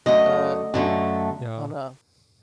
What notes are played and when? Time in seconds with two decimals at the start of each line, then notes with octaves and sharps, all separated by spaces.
0.06 F#2 D3 A3 D#5
0.74 F#2 D3 A3